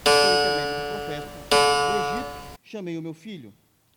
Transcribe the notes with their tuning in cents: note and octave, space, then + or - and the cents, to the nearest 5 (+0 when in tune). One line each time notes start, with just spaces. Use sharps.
D3 -20
D3 -35